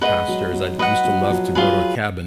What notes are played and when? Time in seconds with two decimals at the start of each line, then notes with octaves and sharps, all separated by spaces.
0.01 G#3 B4 D#5 F#5
0.28 F#3
0.53 F#3
0.78 F#3 B4 D#5 F#5
1.05 F#3
1.23 F3
1.30 F#3
1.55 F#3 F4 G#4 B4